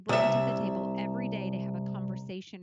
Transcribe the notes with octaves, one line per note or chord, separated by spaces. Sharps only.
C2 E5